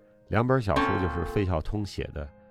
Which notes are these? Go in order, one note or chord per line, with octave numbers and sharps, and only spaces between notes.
A#2 C4 C#4 A4